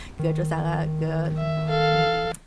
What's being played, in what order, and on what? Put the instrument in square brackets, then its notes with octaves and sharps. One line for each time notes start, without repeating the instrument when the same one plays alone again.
[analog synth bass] D#3
[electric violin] E5
A4 F5